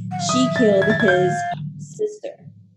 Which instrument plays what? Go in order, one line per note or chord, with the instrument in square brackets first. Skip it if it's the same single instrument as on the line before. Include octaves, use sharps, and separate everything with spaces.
[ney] F#5
F5
[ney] E5 [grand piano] D#6
[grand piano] A6
G#6
A6
[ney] E5 [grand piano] G#6
[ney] F5 [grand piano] G6